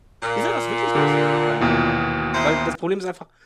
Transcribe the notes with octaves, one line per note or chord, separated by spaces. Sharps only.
A#2
D3 D4 G4
D#2 B2 E3
D#4 E4 C5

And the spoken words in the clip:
Ist er das wirklich nicht? Nein. Weil das Problem ist einfach,